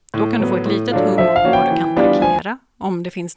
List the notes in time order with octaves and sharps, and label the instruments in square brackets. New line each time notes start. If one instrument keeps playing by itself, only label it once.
[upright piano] A2
F#3 B3
A2
F#3 A3 D4 F4
[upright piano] F3 [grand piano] E5
[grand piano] F5
[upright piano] A#3 C#4 F#4
[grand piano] G5
[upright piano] E3
G3 B3 D4 F4
[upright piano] F3 [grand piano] G#5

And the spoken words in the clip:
Då kan du få ett litet hum om var du kan parkera, om det finns